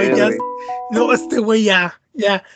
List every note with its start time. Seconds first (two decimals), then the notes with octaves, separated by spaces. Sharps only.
0.03 E4
0.12 B3 D4 B4
0.40 B5
0.69 F#5
0.96 B3 D4 E4